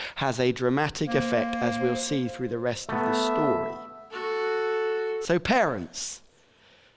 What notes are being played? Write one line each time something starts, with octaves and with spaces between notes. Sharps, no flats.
A#3 C5
A3 B3 E5
F#4 A4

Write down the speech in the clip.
has a dramatic effect, as we'll see through the rest of the story. So, parents,